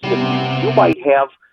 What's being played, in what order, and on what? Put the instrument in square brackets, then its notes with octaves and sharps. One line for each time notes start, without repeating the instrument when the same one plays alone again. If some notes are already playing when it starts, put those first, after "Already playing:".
[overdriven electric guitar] C3 [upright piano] G3
[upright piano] B3
C4
B3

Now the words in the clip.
It's you might have